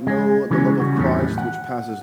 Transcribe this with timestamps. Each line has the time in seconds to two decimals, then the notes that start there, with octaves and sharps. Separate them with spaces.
0.07 G#3
0.51 C#3 E3 F#3 G#3 C4 C#4
0.80 C#3 G3 F#4
0.97 E2 A2 D#3 F#3 G3 C#4
1.38 F#5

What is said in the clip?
know the love of Christ which passes